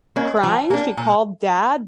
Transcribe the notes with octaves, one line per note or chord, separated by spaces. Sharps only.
A#3 C#4 C#5 D#5
F3 G5 A5
A#3 D4 G#5 A#5
A#2 G#5 A#5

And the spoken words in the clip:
crying. She called dad.